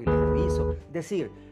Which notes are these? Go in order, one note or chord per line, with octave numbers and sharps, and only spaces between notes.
A1 D#2 G#4 B4